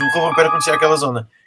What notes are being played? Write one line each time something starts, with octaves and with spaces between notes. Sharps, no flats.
A5 G#6
G#5 D6 D#6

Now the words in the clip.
O Rovanpera conhecia aquela zona.